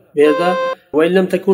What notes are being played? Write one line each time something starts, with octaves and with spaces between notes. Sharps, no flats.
C5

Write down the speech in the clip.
Bu yerda